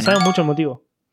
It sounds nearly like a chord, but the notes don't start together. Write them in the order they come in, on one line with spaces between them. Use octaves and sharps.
F6 G#6 D6 F#5 C#6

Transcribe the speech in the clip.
sabemos mucho el motivo.